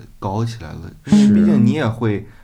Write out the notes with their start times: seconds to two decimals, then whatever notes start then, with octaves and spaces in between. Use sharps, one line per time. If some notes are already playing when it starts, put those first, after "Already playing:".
1.12 G#3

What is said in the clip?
高起来了，因为是毕竟你也会